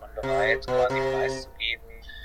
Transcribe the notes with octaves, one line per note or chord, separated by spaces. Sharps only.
C3
B2
C3